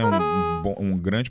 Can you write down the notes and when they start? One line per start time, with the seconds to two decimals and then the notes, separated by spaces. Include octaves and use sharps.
0.03 A#4
0.11 E4
0.20 G#4